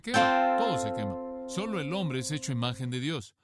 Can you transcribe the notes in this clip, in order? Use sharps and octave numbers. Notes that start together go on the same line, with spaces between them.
C4 F4 A4 G5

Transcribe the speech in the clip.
quema, todo se quema. Solo el hombre es hecho imagen de Dios.